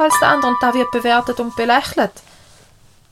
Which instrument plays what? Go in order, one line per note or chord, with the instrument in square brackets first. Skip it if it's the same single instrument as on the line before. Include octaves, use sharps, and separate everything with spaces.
[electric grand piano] B5 D6 A6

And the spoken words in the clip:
als der andere und da wird bewertet und belächelt.